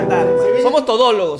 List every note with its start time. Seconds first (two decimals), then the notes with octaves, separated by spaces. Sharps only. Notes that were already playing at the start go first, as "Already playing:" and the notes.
Already playing: E2 B2 G3
0.08 B4